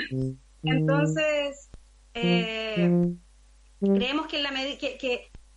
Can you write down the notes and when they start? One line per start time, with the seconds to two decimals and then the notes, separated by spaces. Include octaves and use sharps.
0.11 C3
0.64 D#3
2.23 F3
2.76 F3
3.82 G3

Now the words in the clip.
Entonces, creemos que la, que, que